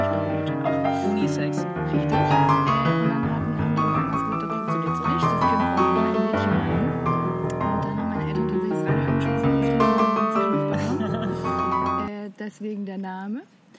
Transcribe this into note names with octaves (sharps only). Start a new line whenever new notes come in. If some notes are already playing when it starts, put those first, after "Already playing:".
Already playing: G2 D5 E5
D#3
D#3
C#3
F#2 D#5 F5
F#2 F5 G5
F#3
D3
F#3
F3
D#2
D3
G1 G5 A5
C#3 G#5 A#5
C#3 C6 D6
C#2 C#6 D#6
E3
C#3
G#1
G#1
G#1
D#3 C#6 D#6
D#6
A1 D6 E6
A1 C#6 D#6
E3 D6 E6
A3 D6 E6
E3 C#6 D#6
E2 C#6 D#6
E2 C#6 D#6
E1 C6 D6
F2 B5 C#6
F2
F#3 C#6 D#6
A3
A3
G2
E2
F1
E2
E1 C6 D6
F#3
E1
F2 A#5 C6
F#1
F2
D#2
F#3
F#3
D#3
F#1
F#1
A#3
C#2
A#3
A3 C6 D6
A3 C6 D6
A3 C#6 D#6
G3 D6 E6
D3
G2
F#3
E1
F#3
F2 C#6 D#6
F#3 C#6 D#6
B5 C#6
F2 C#6 D#6